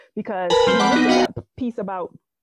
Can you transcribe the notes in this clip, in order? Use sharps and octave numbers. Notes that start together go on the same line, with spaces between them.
A#4 B4 G#5 A5 B5
F3 C4 G7
D5 F#5 B5 D6
B3 D#4
F#4 D#5 F5 G5